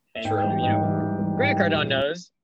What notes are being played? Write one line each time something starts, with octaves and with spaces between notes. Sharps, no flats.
E5
G#2 G5
G5
E3 G3
G5
G#2 G5
E3 G3
G#2
E3 G3
G#2 G5
E3 G3
A#2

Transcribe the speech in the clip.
And True. you know grant cardone knows.